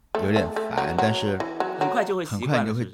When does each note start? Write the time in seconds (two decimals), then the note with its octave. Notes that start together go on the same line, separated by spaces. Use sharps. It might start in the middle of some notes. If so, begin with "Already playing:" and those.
0.15 A3
0.36 A3
0.56 A3
0.77 F#3
0.98 F#3
1.40 E3
1.60 F#3
1.81 F#3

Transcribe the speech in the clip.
有点烦，但是很快就会习很快就会？